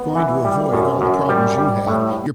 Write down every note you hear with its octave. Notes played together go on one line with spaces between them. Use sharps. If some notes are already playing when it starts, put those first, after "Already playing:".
Already playing: B3
E3
G3
F#2
F#2
G3
G3
A2